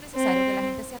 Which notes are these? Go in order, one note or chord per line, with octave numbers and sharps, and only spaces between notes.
C4